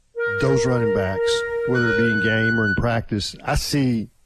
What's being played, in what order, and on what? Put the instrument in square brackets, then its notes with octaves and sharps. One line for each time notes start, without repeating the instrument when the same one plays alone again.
[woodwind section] A#4
[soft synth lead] F#6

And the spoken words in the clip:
those running backs, whether it be in game or in practice, I see